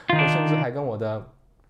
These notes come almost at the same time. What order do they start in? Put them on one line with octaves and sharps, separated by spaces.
F4 D#3 D#4 D4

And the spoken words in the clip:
我甚至还跟我的。